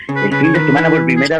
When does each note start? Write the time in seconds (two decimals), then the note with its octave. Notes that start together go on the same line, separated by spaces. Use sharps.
0.09 C#3
0.16 B4
0.31 C#3 B4
0.44 C#5
0.54 D#3 B4
0.78 E3
1.17 G#4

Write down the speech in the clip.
El fin de semana por primera